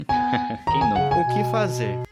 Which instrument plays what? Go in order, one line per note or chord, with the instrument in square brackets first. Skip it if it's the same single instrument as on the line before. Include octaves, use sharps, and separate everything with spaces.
[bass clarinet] B3 [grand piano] G#5
[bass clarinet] D#3 [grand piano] A#5
[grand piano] G#5
[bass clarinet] C#3 [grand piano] F#5
[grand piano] G#5
[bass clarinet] B2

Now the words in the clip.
Quem nunca? O que fazer?